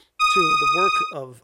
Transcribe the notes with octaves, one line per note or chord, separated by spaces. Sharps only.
D#6